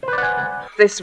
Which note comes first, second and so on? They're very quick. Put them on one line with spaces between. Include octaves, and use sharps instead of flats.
C5 B4 D5 F#5 G#5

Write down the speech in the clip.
but this